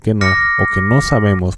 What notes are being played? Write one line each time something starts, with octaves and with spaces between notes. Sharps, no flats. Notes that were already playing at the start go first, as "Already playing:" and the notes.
D6 F6 A#6 C#7